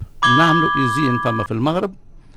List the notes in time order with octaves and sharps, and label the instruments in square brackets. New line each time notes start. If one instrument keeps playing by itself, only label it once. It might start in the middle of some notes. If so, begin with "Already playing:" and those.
[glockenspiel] B5 D6 G#6 G7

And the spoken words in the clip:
نعملوا يوزين فما في المغرب